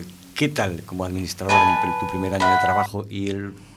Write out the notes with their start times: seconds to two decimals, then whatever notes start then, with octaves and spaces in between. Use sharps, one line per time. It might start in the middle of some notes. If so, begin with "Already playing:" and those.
1.49 B4 G#5 A5
2.40 F#5 B5